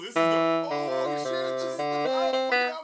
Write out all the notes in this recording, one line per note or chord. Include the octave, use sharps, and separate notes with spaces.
E3
D3
C3
D3
C3
D3
C4
C4
B3